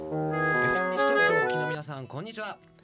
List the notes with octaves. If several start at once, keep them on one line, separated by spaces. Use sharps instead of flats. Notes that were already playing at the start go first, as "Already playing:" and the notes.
Already playing: D#2
D#3
E2 G#4
B2
F#3
C#4 G#4
G#4
E2
A4
B2
B4